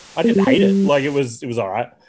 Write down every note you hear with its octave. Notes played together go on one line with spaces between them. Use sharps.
A#3
G3
C4
G3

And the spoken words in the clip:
I didn't hate it. Like it was, it was all right.